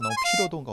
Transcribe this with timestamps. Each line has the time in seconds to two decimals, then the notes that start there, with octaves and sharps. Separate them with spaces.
0.02 E6
0.10 G#5
0.17 C6
0.24 F5